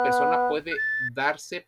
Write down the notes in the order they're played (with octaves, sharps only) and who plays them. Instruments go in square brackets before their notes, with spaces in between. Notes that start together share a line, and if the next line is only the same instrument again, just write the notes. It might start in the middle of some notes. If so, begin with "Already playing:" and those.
Already playing: [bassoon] B3 [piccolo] F#6
[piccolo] F#6
A6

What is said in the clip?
persona puede darse